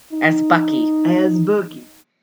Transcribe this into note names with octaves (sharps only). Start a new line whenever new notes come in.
D#4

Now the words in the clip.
As Bucky. as Bookie.